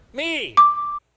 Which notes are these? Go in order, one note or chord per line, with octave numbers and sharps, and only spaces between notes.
D6